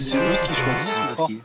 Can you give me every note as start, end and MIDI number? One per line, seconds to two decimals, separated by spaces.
0.11 0.42 53
0.11 0.42 55
0.11 0.42 56
0.11 0.42 62
0.11 0.42 72
0.48 0.80 44
0.48 0.80 57
0.48 0.80 59
0.48 0.80 62
0.48 0.80 65
0.48 0.80 66
0.84 1.08 42
0.84 1.08 69